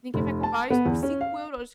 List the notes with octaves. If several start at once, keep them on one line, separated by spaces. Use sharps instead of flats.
F1
A5
B3
E2
C#4
F5